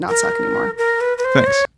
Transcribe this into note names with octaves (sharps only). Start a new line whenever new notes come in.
A#4
A#4
B4
B4
C5
C#5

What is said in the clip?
not suck anymore? Thanks.